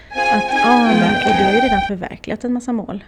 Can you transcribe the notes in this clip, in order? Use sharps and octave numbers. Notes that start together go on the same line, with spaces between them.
C4 F4 G#4 G#5
C4 D#4 G#4 G#5
B3 F4 G#4 G5
C4 D#4 G#4